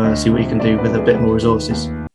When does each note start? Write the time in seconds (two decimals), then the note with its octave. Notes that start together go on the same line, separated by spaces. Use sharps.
0.04 D2 D#5
0.32 C3 F3
0.60 D2 D5
0.78 B4
0.88 C3 F3
0.97 G#4
1.15 D#2 B4
1.42 D#3
1.71 D#2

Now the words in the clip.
uh, see what he can do with a bit more resources?